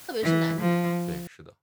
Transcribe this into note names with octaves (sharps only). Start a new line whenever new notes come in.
E3
F3